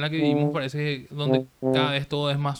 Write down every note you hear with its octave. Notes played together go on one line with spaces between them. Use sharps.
D3
C3
C3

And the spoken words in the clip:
la que vivimos parece que donde cada vez todo es más